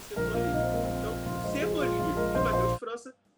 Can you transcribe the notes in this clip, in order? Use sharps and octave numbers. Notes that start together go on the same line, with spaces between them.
A#1 A#4
A#2 A#3
A#1 D#4
C4
G#3 A#3
C4
A#1
A#2
A#1 F4
G#3 C5
A#1 G#4
A#2 F4
A#1 F4
G#3 A#4
A#1 C5
A#2 C5